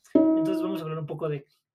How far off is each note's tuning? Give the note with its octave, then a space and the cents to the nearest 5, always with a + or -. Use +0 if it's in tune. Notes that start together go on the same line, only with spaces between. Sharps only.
D#4 +45